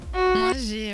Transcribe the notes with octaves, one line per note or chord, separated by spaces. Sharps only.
F#4